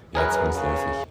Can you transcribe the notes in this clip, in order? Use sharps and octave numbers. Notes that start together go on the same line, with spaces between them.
F#2 G#4 A#4 B4
C#3